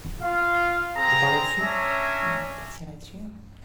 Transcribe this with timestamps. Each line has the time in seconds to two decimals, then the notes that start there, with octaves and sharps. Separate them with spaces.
0.22 F4 F5
0.96 C4 G#4 A#5
1.61 C#4 D4 C#5 E5 G#5 A#5